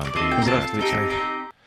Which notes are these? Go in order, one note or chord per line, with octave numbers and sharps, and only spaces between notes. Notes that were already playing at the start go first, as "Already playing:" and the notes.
D5
C4 F4 A4 D#5
G5
A#5
C4 F4 A4 A5
C4 D#4 G4
C4 D#4 G4 A#5